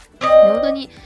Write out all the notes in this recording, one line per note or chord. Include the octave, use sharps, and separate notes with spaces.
C4 D5 D#5